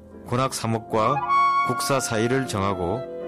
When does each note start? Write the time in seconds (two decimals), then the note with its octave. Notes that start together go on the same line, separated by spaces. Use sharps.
1.02 C#6
1.08 D6
1.15 G#5
1.21 B5
1.27 C#6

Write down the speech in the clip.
군학 3억과 국사 사의를 정하고